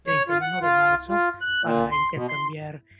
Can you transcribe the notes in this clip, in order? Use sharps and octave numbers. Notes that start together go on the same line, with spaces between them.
C#5
F4
F#5
F4
F4
F#6
A#2
C6
B2
C6